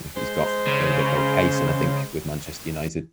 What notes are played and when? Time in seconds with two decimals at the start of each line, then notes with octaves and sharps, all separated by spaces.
0.16 G#3 C5
0.67 C#3